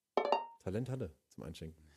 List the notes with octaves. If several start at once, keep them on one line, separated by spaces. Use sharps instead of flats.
A4
D5
A#5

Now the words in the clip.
Talent hat er zum Einschenken.